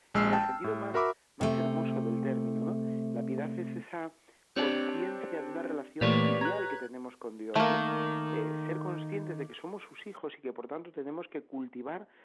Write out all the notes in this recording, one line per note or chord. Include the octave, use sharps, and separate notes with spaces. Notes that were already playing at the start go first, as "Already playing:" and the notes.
A#1 G#3 E6 F6 C7
G5 A5
A2
F#4 A#4 E5 B5 D6 E6
C3 A3
C4 D4 G4 C#5 D5
A#2 E3 A3 A#3 G4 B4 C#5 D5
A#5 F#6 G#6
D#3 A3 A#3